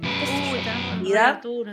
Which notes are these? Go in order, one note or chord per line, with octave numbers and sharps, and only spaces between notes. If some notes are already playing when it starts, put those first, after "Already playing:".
F#2 B4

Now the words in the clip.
qué sé Uy, yo. tenés. Arturo,